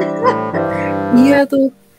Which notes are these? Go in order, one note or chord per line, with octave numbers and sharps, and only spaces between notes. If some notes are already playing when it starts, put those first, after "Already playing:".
Already playing: E3 G3 D4 C5 E5
A2
G2 E3 G3 D4 C5 E5
D3 C4 A4